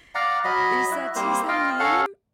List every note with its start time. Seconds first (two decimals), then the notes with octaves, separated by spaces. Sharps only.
0.15 D5 F5 F#5 A#5
0.44 F#3 D#5 B5
0.91 E4 F#4
1.16 G3 A#3 C4 C5
1.48 F4 D#5 F5 G5
1.79 C#4 A4 F5 F#5